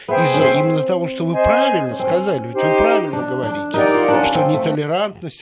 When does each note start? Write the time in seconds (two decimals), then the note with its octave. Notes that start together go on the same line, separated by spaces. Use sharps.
0.08 B3 G#4 C5 E5 G5
0.34 C#4
0.40 C4
1.31 C5 D#5 G#5
1.91 C#4
1.99 C4
2.07 C#4
2.52 D#4 G4 C5
3.13 D4
3.43 D4
3.73 D#4 G4 A#4 D5 F#5
3.94 F4
4.08 D4
4.14 C#4
4.35 C4
4.54 A3